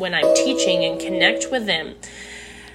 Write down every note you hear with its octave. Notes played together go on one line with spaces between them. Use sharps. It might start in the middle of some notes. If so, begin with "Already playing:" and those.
E4 B4 C#5 D#5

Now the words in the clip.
when I'm teaching and connect with them.